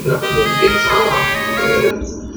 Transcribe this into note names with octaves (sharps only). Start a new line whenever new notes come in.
G4 D#5
G#4
A#4
G#4
G#4
G4 C#5
D#5
F5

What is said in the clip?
juga mungkin salah ya